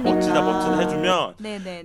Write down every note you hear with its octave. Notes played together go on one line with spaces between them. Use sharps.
F#3 A#3 D#4 F#4
F#3 A#3 D#4 F#4